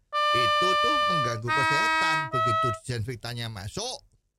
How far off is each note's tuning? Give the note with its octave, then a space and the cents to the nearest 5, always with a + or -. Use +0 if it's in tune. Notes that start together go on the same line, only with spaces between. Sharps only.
D5 +25
D#4 +45
E5 -35